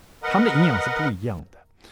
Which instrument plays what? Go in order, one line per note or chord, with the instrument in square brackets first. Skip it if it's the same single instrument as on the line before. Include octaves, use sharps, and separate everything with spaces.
[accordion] A#4 B4 D#5 F#5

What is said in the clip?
它们的营养是不一样的。